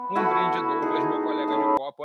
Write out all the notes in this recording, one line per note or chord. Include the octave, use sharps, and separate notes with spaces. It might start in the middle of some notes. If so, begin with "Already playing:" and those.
Already playing: B3
A3 E4 F#4
A3 D#4 G#4
A3 C#4 E4 G#4